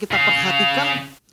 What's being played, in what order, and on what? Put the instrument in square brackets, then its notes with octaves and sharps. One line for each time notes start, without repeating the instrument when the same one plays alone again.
[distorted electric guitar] C#3 F5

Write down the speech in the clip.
kita perhatikan